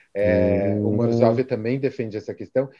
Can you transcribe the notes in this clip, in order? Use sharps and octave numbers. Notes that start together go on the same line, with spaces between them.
F#2
G#2
A#2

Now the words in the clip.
É, o Morzov também defende essa questão.